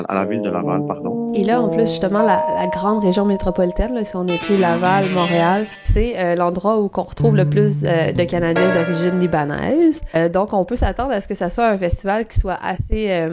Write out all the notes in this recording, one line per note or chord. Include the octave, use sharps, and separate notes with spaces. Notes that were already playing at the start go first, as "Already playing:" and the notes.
G#2
D3
A#3
E3
D#5 A#5
A4
E3
A#2
D3
D#3
G3
D3
B2
D4 A#4 C#5 E5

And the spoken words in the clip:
à, la ville de Laval, pardon. Et là, en plus, justement, la, la grande région métropolitaine, là, si on inclut Laval, Montréal, c'est euh, l'endroit où on retrouve le plus euh, de Canadiens d'origine libanaise. Euh, donc, on peut s'attendre à ce que ça soit un festival qui soit assez,